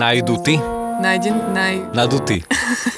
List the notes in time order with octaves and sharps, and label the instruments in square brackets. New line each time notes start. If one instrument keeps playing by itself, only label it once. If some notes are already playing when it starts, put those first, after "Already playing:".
[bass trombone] F3
[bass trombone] A#3 [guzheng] F#4 A#4 B4
[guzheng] F2 E4
[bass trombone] D2 [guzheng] A2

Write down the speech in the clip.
Najdutý? Najden, naj... Nadutý.